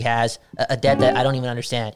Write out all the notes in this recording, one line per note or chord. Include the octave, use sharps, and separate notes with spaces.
C#4
F#4
G4